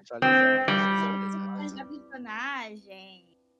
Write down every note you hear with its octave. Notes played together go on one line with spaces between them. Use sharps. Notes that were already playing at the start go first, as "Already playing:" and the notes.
C4
G3